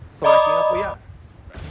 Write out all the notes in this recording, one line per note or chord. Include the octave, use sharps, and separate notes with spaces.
D5 D#5 A#5 B5 D6 D#6